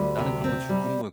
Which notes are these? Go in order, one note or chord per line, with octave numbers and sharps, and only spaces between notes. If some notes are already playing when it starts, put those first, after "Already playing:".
Already playing: D2 G3
C3
C4
G3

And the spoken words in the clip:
나는 그런 거 주- 궁금해요.